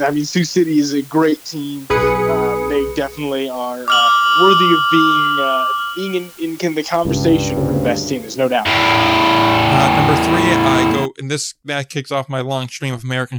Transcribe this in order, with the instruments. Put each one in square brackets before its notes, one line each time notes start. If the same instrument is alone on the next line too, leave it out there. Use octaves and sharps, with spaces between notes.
[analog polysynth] B1 G#4 B4 D#6 C#7
[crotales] D6 F6 F#7
[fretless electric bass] C#2 [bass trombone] G2
[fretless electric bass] D2 C#3
[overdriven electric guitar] E2 A2